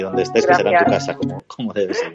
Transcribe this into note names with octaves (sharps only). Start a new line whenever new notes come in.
C#3 F#4
G#4
C#3
A#4
C#3 F5
C#3